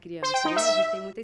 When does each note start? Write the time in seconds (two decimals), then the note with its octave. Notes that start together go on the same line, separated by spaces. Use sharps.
0.23 C5
0.34 G5
0.45 D#4
0.56 E5